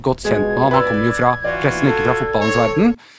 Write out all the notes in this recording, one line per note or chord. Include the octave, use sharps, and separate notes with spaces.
C#2 B2 G#3 G#6
B4 D5 E6
E3 F4 F#4 D5
A4
C4 C#5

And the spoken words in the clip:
godt kjent med han. Han kommer jo fra pressen, ikke fra fotballens verden.